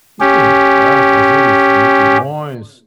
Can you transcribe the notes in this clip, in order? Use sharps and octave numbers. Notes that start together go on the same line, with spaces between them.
C#4 G4